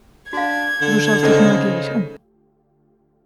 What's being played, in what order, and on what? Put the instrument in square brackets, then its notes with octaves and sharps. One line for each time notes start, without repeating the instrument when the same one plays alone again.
[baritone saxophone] D4 [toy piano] F#4 F5 [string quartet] G#6
[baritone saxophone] D3
[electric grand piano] C#3 C5 D#5 [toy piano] C#4 D#4 A4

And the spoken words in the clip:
Du schaust dich neugierig um.